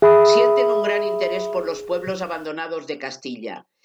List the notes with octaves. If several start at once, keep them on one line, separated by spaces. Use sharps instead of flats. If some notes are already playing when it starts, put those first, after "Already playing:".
G#4 E5 B5 D#6